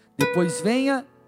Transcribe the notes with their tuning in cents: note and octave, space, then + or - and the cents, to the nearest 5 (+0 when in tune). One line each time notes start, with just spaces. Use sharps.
B4 -10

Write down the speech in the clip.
Depois venha